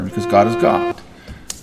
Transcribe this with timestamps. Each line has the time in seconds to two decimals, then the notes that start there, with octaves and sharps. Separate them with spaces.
0.13 F4